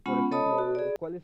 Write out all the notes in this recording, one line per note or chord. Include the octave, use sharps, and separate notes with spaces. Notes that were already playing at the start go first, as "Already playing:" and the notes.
G#3 B3 C#4 F4 F#5 B5
A4 C#5 D#5 A5 B5 D#6
F#4
G#4 D5